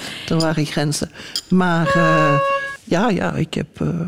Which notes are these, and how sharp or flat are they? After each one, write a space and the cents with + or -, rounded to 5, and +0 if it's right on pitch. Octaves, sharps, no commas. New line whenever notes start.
C#5 -5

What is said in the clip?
er waren grenzen. Maar. Ja, ja, ik heb eh,